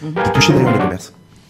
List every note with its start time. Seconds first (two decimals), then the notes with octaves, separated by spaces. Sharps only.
0.16 G4 A#4 B4 F5 G5 G#5
0.35 G2 A4 A#4 G#5 D#6
0.49 D3 F3 F#3 A#5
0.66 C3 B3 C4 F5 C6
0.79 F#3 D4 F#4 D6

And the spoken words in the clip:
qui touchait d'ailleurs les commerces,